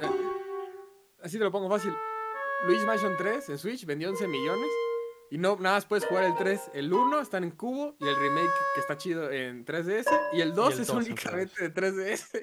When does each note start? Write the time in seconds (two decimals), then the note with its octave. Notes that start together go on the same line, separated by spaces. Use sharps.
0.03 F#4 G4 C#6
1.77 A4
2.34 C#5
4.12 A#4 C6
6.00 A#4 B4 D5 D#5
6.17 D#5 A#5
6.35 A#4 C5 G5
6.94 G#4 B5
8.02 C#5
10.06 D5 B5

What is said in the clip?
Eh, eh, Así te lo pongo fácil. Luigi Mansion 3 en Switch vendió 11 millones. Y no, nada más puedes jugar el 3. El 1 está en cubo y el remake que está chido en 3DS. Y el 2 el es 2 en únicamente de 3DS.